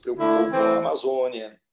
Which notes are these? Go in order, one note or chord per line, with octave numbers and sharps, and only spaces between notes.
D3 A3 E4
E3 A3 C4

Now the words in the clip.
preocupou com a Amazônia,